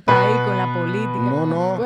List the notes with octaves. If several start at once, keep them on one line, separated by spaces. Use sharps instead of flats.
B2 B3 B4